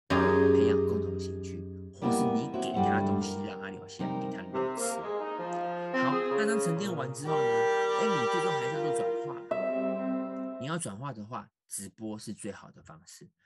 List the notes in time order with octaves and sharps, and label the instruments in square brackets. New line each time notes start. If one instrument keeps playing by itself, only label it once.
[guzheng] F#2 D#4 G4 G#4
[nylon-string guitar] G3 A#3 B3 E4 G4 D#5
C4 E4 F#4 C#5
G2 D3 G3 C#4 E4 F#5
A#4
C3 G3 D#4 A#4
[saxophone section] C3
A#3
G#3
D#4
F3
C4
G#4
C#3
A#2
[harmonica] G3 G4 G5 [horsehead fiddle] A#4
[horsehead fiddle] F4 A#4
[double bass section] G3 C4 [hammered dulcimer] E5